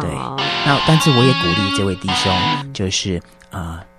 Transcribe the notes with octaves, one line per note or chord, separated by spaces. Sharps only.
G3 F4
G2 F3
C#4
D3 B3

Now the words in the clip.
对，那但是我也鼓励这位弟兄，嗯、就是呃，